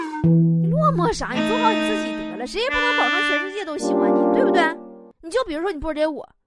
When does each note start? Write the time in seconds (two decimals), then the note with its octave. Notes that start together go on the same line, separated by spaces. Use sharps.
0.24 E3
1.30 A3 D#4
2.70 D4
3.80 G3 A#3 C#4 D4 F4 G4